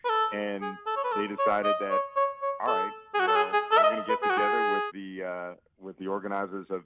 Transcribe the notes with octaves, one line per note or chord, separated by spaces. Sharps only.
B4
A4
G#4
A4
C#5
B4
A4
C#5
D#5
C#5
C#5
C#5
A4
G#4
F#4
A4
G#4
G#4
A4
E5
D#5
B4
G#4
F#4
G#4